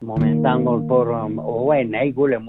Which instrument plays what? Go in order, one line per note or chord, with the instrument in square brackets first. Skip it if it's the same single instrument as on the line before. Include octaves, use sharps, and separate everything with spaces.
[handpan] D#3 A#3